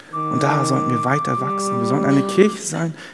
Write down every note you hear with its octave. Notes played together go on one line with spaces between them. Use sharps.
D#3 D6
G3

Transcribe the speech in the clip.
Und da sollten wir weiter wachsen. Wir sollen eine Kirche sein,